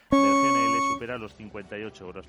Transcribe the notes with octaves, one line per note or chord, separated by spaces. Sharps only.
C#4 C#6